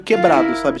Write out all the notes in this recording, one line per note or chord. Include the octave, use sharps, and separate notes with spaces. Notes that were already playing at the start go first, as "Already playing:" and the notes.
F4
A#4
E4